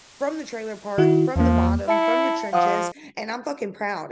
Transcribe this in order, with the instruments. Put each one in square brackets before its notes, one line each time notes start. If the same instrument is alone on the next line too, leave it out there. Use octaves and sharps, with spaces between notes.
[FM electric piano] D#3 E4 F#4
[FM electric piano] E2 A#3 [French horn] F3
[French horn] E4 [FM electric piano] E5 A5 C#7
[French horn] F3 [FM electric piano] F5 F#5 D#6